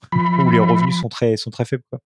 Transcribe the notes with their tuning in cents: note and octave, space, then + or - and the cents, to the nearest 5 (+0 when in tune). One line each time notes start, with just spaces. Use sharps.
F3 +0 B5 +15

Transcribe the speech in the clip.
où les revenus sont très, faibles.